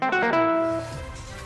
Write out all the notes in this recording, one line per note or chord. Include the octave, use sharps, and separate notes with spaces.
C4
F#4
A#3
E4